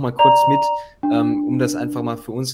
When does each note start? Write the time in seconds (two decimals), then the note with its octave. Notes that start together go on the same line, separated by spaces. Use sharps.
0.19 D5 A#5 F7
1.03 D4